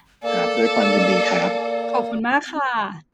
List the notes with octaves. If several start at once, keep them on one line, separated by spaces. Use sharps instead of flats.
A#3 A4 D5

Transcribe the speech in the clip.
ครับ ด้วยความยินดีครับขอบคุณมากค่ะ